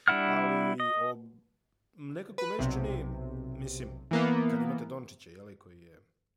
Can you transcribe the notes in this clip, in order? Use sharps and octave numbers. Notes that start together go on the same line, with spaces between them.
G3 D4 E4 F#5 F6
D#5
B4
B1 C3
E3 A#3 B3